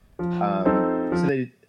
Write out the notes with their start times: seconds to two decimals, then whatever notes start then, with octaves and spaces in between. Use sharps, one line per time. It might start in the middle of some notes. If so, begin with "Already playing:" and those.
0.19 F3
0.65 C4 D#4 A4 C5
1.12 F3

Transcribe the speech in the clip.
Um, so they